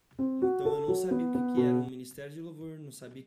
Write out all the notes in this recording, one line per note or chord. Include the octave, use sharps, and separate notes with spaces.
C4
F#4
A4
F#3
B3
B3
B2